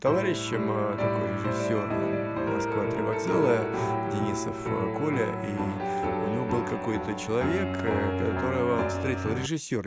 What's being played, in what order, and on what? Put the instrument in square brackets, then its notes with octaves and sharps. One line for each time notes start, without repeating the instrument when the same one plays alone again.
[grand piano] A2 G3 C5
A2 G3
A2 G3 D5
A2 G3 C5
D5
D5
A2 G3 D#5
D5
A2 G3 C5
A#4
A#4
A4
A2 G3 A4
A#4
A4
A2 G3 A#4
A4
F#4
A2 F#3 G4
G4
G4
A2 F#3
A2 F#3 A4
A2 F#3
G2 F#3
G4
G2 F#3 A4
G2 F#3
G2 F#3
F#2 F#3
F#2 F#3 A#4
F#2 F#3
F#2 F#3 D5
D3 G3